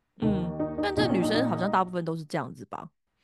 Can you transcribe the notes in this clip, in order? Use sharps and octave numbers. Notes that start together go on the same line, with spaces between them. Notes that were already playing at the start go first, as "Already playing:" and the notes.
D#2 D#3
D#4
D#4
A#1 A#2 D#4
C#4
D#4
D#4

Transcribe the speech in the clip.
嗯，但这女生好像大部分都是这样子吧？